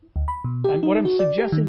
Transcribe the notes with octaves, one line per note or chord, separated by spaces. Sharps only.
D2
B5
B2
G4
D#4
F#4
D5
G4
D#3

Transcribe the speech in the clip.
and what I'm suggesting